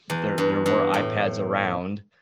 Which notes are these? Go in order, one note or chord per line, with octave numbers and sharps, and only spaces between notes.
E2
G2
G2
A2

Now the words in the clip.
there there were iPads around,